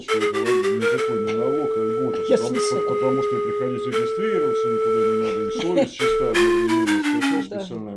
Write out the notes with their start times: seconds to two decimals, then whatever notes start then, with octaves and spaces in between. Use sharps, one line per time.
0.09 A4
0.20 G#4
0.33 G4
0.45 F#4
0.63 G4
0.81 A#4
0.98 A4
2.54 G#4
3.92 A4
6.00 A4
6.34 F4
6.68 E4
6.86 D#4
7.03 D4
7.21 C#4